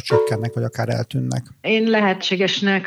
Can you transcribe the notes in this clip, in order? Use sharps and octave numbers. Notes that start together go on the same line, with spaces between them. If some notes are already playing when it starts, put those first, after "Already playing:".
F#4 A4 D5 A#5 B5